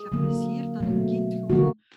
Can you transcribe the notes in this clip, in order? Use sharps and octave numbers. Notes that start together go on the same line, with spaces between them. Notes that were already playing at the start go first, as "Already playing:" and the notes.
Already playing: G#4
D3 F#3 A#3
B2 F#3 A3
D3 F3 A#3 F#4